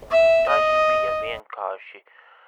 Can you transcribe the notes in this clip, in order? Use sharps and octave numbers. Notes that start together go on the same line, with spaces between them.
E5
D#5